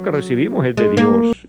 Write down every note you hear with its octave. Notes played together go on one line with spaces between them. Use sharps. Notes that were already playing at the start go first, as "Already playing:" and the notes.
Already playing: F#3
G#3
A#3